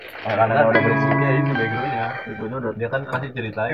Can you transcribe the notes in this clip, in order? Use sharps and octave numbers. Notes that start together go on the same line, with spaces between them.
C#3 E4
G5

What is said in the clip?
Karena udah basicnya itu backgroundnya. Backgroundnya udah dia kan pasti ceritain.